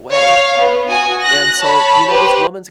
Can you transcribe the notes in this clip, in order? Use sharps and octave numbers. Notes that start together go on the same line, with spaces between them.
C#5 F5
B3
F#4 G#5 D#6
F#6 A#6
C#5 A5 B5
G4 B4 C5